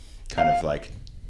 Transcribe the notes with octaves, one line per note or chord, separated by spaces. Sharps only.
F5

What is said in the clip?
kind of like